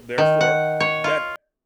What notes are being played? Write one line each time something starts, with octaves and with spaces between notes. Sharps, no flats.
D#3
F#5
C#5
F4